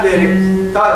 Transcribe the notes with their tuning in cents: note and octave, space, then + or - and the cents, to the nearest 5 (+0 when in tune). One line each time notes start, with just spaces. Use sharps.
F#3 +45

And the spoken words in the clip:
ليرك توا